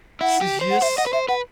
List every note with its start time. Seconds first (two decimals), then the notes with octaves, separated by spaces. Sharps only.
0.21 E4 F#5
0.41 G4
0.61 C5
0.71 F#5
0.82 C5 E5
0.97 D#5 F#5
1.06 B4
1.13 C5 E5
1.28 B4 F#5